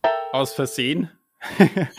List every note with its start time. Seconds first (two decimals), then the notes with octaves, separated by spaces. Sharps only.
0.04 A4 A#4 E5 G5